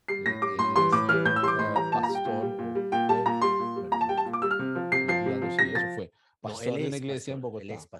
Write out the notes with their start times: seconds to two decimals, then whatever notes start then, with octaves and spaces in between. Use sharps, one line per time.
0.08 G3 C7
0.26 A2 A#6
0.42 G3 D6
0.59 A2 C6
0.76 E3 G3 C6
0.92 A2 D6
1.09 E3 G3 F6
1.25 A2 G6
1.36 E6
1.42 E3 G3 C6
1.48 D6
1.58 A2 C6
1.75 E3 G3 A#5
1.92 A#2 A5
2.03 A#5
2.09 G3
2.15 G5
2.25 A#2
2.42 G3
2.59 A#2
2.75 G3
2.92 A#2 G5
3.09 G3 A5
3.26 A#2 A#5
3.42 G3 C6
3.59 A#2
3.76 G3
3.91 A#2 A#5
4.01 A5
4.09 G3 G5
4.17 A5
4.25 A#2
4.33 D6
4.42 G3 E6
4.51 F6
4.59 C3
4.75 F3
4.92 C3 C7
5.08 F3 C7
5.26 C3
5.42 F3
5.59 C3 A#6
5.75 F3 A6